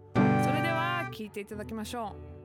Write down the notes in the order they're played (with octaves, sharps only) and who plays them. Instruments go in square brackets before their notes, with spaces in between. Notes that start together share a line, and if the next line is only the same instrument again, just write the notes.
[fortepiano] G2 D3 [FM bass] B2 [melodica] G4 G5